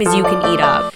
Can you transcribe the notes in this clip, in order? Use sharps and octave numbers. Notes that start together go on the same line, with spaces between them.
F3 A4
D5
A3 D5
D5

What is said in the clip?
as you can eat up.